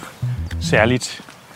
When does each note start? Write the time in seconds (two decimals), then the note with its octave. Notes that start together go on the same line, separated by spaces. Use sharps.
0.22 B2
0.36 D#1 E2
0.52 E2
0.63 F#1 E3
0.79 F#2 A3